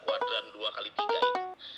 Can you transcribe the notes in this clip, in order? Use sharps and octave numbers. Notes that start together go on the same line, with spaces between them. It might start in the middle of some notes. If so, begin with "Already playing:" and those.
C#5
B4
G#4
A#4
B4
F#4